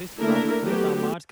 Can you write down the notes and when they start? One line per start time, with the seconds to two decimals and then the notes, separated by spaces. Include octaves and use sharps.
0.18 A3 A#3 D4 E4 A#4
0.62 F#3 A3 B3 G4